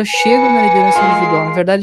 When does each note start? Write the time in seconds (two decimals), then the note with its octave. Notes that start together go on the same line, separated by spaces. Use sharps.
0.10 B4 G#5 C#7
0.93 G#3 F4 A#4 C7